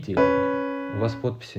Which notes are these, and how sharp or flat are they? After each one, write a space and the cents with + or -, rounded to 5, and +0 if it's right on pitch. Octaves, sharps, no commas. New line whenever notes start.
C#4 +0 B4 +0